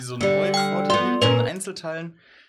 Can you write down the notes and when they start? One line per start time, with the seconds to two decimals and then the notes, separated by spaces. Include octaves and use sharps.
0.21 D3 G3
0.54 G5 F6
0.90 B3 F4 D5 C6
1.22 A#2 C#4 A#4 B4